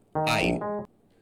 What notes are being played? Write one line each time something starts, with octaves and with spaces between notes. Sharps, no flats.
D#3
A#1
G#3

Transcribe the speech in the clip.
I.